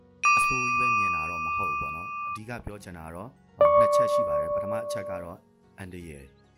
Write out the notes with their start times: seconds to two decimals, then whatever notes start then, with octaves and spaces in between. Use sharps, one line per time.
0.24 D6 D#7
3.61 D5 C#6